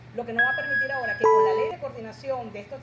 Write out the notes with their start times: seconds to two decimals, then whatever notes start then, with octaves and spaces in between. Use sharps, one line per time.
0.39 G#6
1.24 A4 B5